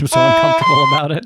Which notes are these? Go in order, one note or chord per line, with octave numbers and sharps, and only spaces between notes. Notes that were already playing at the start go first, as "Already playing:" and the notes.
E4
C6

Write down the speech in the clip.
him so uncomfortable about it.